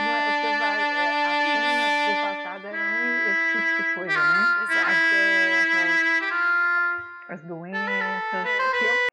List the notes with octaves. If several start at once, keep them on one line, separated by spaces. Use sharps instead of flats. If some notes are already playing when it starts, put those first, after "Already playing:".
Already playing: D4
E4
G4
F4
F4
E4
F4
E4
G4
F4
A4
B4
A4
B4
C5
B4